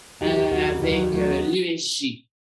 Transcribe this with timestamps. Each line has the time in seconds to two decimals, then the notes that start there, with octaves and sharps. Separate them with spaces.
0.21 D#2 D#3 F#3 G4
0.37 G4
0.52 D#2 D#3 F#3 F#4
0.67 G3
0.81 D#2 D#3 F#3 G3
0.92 F#3
1.02 G3
1.12 D#2 D#3 F#3 A3
1.27 B3